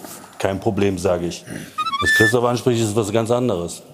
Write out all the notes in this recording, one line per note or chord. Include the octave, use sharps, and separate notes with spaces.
D#6
E6
C#6
D6
A6